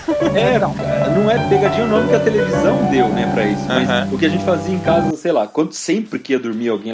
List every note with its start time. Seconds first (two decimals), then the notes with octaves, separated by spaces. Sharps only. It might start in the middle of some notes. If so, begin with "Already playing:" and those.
0.10 D5
0.20 D2 C#3 G3 C#5
0.50 D5
0.79 D2 C#3 G3 E5
0.90 D5
1.02 E5
1.37 F#2 D3 F#3 G5
1.52 F#5
1.66 E5
1.95 F#2 D3 F#3 B4
2.10 D5
2.38 B4
2.53 C#2 C#3 G3 D4 C#5
2.68 D5
2.82 F#5
2.97 F#5
3.11 C#2 C#3 G3 D4 F#5
3.26 G5
3.40 G5
3.70 G2 E3 G3
4.28 G2 E3 G3
4.85 C#2 C#3 G3 G5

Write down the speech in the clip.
É, Então. não é pegadinha o nome que a televisão deu, né, pra isso. Mas Aham. o que a gente fazia em casa, sei lá, quando sempre que ia dormir alguém